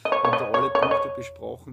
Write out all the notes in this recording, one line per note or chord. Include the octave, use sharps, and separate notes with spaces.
D#5
C#5
C#5
D#5
C#5
C#5
D#5
C#5